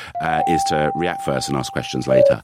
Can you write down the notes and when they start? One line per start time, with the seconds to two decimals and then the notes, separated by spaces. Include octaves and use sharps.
0.15 F5
0.26 F#5
0.39 G5
2.09 D5
2.17 C#5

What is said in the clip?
uh, is to react first and ask questions later.